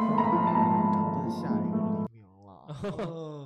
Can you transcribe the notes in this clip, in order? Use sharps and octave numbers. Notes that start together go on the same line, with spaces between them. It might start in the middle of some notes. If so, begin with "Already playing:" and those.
Already playing: A3 B5 C6
G#1
A#5
B5
F3
A5
G#2 A#5
A3
G#1
F3
G#2
A3